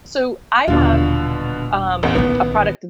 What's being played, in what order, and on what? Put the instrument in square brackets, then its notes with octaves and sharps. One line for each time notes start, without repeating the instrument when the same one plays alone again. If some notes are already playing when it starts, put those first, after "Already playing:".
[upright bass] D#1 [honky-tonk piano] B2 D3 F4
[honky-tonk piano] A1 E2
[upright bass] A#1 D#3 [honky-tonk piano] B3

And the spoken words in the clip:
so I have um, a product